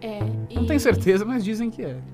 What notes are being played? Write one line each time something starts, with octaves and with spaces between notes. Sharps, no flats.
A2
F2
G2